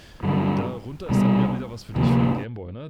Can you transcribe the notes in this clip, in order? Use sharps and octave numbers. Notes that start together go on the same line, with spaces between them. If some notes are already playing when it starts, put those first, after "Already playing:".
G2 D3 F#3
C2 B2 G3 B3
D2 C3 F3 A#3